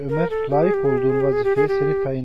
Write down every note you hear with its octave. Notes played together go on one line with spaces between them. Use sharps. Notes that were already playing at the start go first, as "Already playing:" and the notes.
A#4
A4
G4
G#4
G4
G#4
G4
G#4
G4
G#4
G4
G#4
G4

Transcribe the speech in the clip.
Ömer layık olduğun vazifeye seni tayin